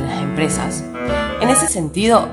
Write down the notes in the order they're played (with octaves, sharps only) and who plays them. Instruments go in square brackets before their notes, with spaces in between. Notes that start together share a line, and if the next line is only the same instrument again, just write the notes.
[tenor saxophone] A2 [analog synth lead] F#3
[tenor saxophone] B2 [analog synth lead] B3
[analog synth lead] A3 [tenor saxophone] D4
[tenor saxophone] G#3 [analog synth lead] C5
[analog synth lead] D#3 [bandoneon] D#5 G#5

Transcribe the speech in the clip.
las empresas, en ese sentido,